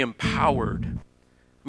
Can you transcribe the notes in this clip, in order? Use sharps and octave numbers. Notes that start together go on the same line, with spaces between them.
E1 A#1 A3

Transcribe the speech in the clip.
empowered? I